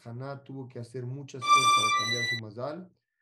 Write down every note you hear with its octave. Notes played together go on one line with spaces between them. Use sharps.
D6
B6